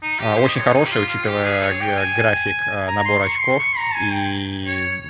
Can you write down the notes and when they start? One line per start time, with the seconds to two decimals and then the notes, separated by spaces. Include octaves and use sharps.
0.02 D#4
0.20 G4
0.38 C5
0.48 D#5
0.55 C#5
0.74 D#4
0.86 G4
0.92 F4
1.09 F4
1.27 G4
1.45 G#4
1.63 C#5
1.81 G5
1.98 G#5
2.88 A#5
3.05 C6
3.23 C#6
3.41 C6
3.59 C#6
3.77 A#5
3.95 G#5
4.12 G5
4.66 C#5